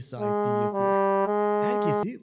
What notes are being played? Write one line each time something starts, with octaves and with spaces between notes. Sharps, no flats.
G#3
G3
G#3